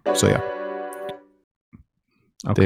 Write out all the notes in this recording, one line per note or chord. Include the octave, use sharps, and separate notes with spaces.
G3 D4 F#4 B4 C#5